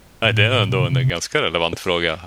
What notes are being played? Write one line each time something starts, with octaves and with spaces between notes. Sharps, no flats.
A2
A#2
B2
C#3
C3